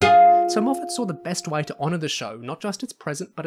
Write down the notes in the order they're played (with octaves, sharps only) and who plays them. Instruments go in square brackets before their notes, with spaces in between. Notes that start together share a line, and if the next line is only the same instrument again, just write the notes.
[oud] F4 G#4